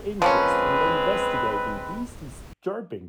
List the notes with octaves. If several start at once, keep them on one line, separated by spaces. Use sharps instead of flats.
F3 G#3 A#3 C4 C#4 B4